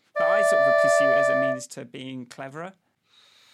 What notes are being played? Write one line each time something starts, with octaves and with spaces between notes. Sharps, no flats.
D5 E5